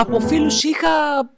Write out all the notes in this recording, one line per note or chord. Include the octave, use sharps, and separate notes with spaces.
B2 A3
E1 B3
E3 A3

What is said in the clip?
από φίλους είχα